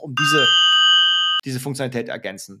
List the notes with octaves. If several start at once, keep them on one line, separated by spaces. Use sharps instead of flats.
D#6 G6 F7
G7
F#7
F#7